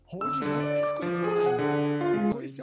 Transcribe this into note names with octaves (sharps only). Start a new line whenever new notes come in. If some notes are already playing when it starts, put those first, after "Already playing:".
E6
D3
D5
D6
F3
G#4
F#5
D3
F4
G#3